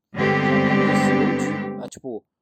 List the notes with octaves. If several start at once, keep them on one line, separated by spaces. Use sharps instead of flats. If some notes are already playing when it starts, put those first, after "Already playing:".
G2 D3 G#3 B3 C4 G4